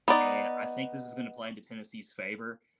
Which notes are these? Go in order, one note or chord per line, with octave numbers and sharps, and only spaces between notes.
B3 D#4 D5 D#5